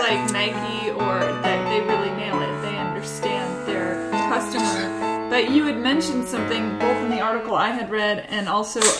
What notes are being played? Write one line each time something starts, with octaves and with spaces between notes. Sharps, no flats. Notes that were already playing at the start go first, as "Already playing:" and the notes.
Already playing: B3
B2 A5
G#3 G#5
G#5
B2 A5
D5
F#3 F#5
A5
D2 A5
D3 B5
D2 A5
B3 A5
A2
G#3 A5
A2 A5
A3 A5
G#2
F#3
G#2
A3 G#5
F#5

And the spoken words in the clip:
like Nike or that they really nail it. They understand their customer. But you had mentioned something both in the article I had read and also